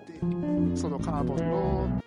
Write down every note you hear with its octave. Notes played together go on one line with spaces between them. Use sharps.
F3
D4
F2
A1
B2
E3
C#2
B1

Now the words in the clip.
でそのカーボンの